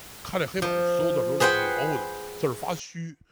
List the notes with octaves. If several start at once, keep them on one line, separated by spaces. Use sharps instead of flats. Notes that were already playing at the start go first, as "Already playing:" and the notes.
F3
G#4 B4 C5 F#5 G5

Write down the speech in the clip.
看这黑板上所有字都是模糊的，字儿发虚。